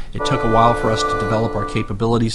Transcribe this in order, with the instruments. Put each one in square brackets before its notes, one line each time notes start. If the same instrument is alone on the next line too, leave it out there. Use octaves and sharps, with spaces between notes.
[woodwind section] F2 D3 B4 D6